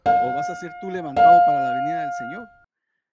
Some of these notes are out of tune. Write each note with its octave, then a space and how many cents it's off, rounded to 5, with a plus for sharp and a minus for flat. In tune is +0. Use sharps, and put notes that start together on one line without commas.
F5 +25
F5 +10